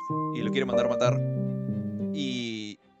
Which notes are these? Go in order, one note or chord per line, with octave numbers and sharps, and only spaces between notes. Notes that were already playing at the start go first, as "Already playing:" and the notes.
Already playing: C6
D#3
G3
A#3 D5
C3
G3
G#2
G3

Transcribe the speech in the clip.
y lo quiere mandar a matar. Y